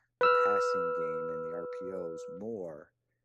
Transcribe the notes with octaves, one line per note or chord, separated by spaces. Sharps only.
B4 E6 F6